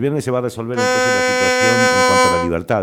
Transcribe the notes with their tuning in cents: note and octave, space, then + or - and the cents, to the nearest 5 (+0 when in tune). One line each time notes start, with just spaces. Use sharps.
B3 +45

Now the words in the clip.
viernes se va a resolver entonces la situación en cuanto a la libertad